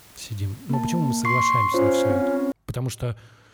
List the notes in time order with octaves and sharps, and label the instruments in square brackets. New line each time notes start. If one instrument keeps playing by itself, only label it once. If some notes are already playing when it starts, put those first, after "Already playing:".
[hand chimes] A#3 A5
C6 C#6 C7
[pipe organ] C#4 [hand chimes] F4 C5
[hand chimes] C4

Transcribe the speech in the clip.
Сидим. Ну, почему мы соглашаемся на все это? Потому что